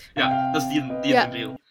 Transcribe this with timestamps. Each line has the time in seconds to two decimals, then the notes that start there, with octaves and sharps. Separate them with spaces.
0.17 C3 F5
0.23 G5
0.31 F5
0.54 C3
0.90 B3 D#5
1.28 C3